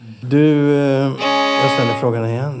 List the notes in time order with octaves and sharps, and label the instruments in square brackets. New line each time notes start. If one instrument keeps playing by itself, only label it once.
[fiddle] G#3 C#4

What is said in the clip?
du, eh, jag ställer frågan igen.